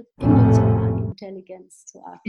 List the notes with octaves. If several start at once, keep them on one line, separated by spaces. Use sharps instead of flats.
A#1 F2 A2 C3 A3 C#4